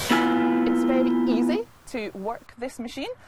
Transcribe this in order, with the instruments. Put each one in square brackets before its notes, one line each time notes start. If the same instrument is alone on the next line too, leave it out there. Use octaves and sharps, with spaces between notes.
[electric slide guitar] B3 E4 F4 G#5